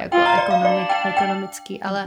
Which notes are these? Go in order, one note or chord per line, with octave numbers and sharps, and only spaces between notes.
F4 G5
A#5
D5
F5
D4 D5
G5
G5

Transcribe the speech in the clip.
jako ekonomik, ekonomický, ale...